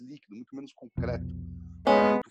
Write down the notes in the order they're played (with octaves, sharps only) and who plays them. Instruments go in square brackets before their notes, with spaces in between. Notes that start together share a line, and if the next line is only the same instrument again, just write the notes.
[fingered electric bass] C2 F2 B2
[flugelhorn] G#3 [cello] B3 [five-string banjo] C#4